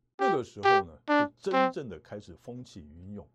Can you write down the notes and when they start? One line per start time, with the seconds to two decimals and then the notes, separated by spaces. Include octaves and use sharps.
0.20 G4
0.65 G4
1.09 D4
1.53 C4